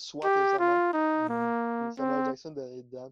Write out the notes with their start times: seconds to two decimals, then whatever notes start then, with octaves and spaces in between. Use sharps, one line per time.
0.24 G4
0.59 F4
0.93 D#4
1.29 A#3
1.98 C4